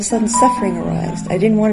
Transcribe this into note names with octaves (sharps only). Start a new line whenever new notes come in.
A#3 D4
F#3 B5
A#3 D4
E3
G#3 C4
E3